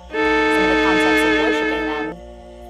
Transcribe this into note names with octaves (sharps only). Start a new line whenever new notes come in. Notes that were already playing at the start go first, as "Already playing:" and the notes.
D#4 A4